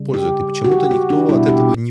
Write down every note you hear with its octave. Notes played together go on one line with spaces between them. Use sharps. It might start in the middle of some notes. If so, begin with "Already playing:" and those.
Already playing: C#3 G3
G4
F#4
G4
F#4
D4
B2 G3 E4
G4